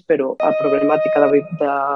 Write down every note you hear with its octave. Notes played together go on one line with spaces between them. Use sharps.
D#5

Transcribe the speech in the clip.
pero a problemática da, da,